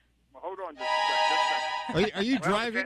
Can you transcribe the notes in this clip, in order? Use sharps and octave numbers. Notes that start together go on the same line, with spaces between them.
D#5 G5 G#5 A#5 B5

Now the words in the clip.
Well, hold on just a sec. Just a second. Are you, are you Well, driving?